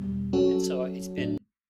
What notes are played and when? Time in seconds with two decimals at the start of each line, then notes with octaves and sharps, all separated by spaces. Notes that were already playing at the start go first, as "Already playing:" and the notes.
Already playing: E2 B2 G3
0.33 F#3 C#4 F#4 A4
1.17 A2 F#3 A3 D4